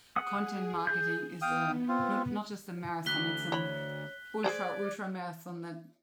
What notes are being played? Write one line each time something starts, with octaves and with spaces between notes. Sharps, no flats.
G#4 F#5 D#6
G6
B3 F5 G5 D#6
C4 F4
D2 F#6 B6 G7
C#5 B5
G#4 A4 C5 D5 G#6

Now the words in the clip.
Content marketing is a not not just a marathon; it's an ultra ultra marathon that